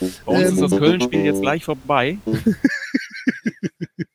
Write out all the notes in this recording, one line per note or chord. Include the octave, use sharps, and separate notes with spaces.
F#2
F#2
G2
F#2
G2
A2
B2
G2
A2